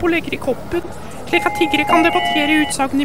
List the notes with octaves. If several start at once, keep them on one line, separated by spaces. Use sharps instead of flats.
G#5 C7
F5 C#7 F7
B6 F#7